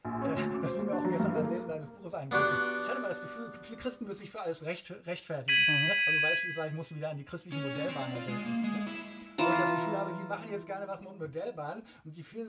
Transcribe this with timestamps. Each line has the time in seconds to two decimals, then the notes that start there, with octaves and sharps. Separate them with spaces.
0.05 A#1
0.22 C#4
0.36 D2
0.54 D6
0.66 C5
0.79 D#2
0.93 D4
1.05 F#3
1.20 G2
1.35 A#3
2.31 B3 D4 F#4 G4
5.48 G#6 B6 D#7 F#7
7.52 C#4
7.76 C#4
7.89 C4
8.01 D5
8.15 F4
8.28 G#3
8.46 A#3
8.64 G#3
8.86 E4
9.38 E3 F4 A5 A#5